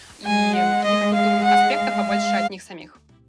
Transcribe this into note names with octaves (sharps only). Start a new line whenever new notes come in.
G#3 G#5
F#5
D#5
F5
F#5
F5